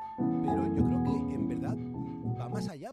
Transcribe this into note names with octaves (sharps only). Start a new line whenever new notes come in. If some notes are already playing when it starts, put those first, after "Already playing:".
Already playing: A5
C#3 E3 B3
F#2 E3 A3 G#5
E2 B2 G#3 B3
C#3 G#3 B3 B5
C#3 E3 G#3 B3
B2 G#3 B3
C#3 E3 G#3 B3 A5
B2 G#3 B3
B2 F#3 A3 G#5